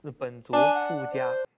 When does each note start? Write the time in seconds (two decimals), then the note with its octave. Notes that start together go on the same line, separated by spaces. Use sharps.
0.53 D4 G#5
0.75 F#5
1.12 C5